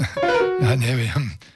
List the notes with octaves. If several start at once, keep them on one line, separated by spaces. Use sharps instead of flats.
C#5
F4
B4
A#4
F#4